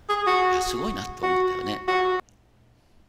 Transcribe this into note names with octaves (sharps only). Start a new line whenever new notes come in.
G#4
F#4
F#4
F#4